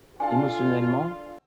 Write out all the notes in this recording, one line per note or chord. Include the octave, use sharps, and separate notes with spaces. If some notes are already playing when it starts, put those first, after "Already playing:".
D4 F4 A4 F5 G#5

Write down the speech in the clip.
émotionnellement